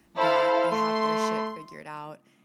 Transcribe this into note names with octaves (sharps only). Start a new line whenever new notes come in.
E4 A4 C5 F5
A3 C6